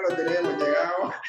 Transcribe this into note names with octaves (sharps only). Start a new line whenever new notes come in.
F#4
B4
G4
D5